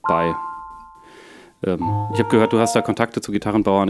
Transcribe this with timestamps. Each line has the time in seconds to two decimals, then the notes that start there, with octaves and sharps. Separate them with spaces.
0.04 A5 C6 F6
1.82 G#2 A5
2.12 A#4
2.59 F5